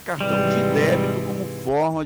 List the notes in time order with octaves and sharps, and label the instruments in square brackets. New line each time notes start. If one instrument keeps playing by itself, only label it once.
[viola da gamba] G#2 C3 E3 [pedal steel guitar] G3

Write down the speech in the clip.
cartão de débito como forma